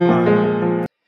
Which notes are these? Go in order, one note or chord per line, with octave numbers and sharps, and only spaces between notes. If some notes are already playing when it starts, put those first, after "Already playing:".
Already playing: F3
A#2
G#3
G#3
F3